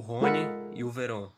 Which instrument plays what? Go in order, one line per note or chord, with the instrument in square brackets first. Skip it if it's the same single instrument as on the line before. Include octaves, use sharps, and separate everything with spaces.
[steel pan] G#3 F4 A4 A#4 F#5 B5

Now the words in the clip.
Rony e o Verón.